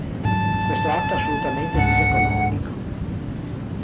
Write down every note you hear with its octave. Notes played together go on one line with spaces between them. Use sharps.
G#2 F#3 A5
C#2 G#2 D3 F#5